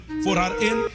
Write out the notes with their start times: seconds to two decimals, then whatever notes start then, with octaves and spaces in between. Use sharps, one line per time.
0.09 D#4
0.28 B4
0.46 A#4
0.71 G#4